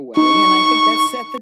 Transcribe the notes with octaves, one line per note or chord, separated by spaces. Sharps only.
D#4 C#6